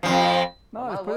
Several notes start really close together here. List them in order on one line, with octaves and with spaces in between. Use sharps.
F3 G#2 F2